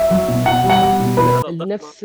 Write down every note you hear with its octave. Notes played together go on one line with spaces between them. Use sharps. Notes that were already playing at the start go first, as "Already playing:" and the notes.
Already playing: E5
F#3
B2
B2 F#5
G3
F#5
G3
B2
B2 B4